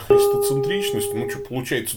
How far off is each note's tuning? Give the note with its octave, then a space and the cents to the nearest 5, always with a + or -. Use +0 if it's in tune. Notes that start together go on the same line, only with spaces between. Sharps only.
G#4 -40